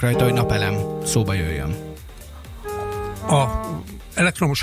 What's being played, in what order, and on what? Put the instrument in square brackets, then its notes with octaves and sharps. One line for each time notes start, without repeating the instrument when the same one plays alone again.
[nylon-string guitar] D#3 G3 G#4 A#4
[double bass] G2 [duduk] G#4
[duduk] A3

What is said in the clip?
rajta, hogy napelem szóba jöjjön? A elektromos